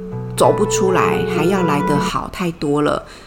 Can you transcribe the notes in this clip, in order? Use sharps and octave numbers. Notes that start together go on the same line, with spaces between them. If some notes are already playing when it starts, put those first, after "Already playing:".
Already playing: F#3 A3
B2
A4
B2 B4
A4
A3
G#4
F#3
F#4
F#3 F4
B4
A3
B4
A3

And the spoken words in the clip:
走不出来，还要来得好太多了。